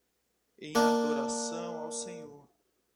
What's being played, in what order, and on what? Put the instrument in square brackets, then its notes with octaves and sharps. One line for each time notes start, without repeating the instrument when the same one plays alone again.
[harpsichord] A#3 D4